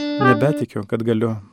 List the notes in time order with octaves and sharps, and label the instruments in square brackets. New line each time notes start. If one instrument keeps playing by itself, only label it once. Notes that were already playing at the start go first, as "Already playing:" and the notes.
Already playing: [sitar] D4
[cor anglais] G#4
G4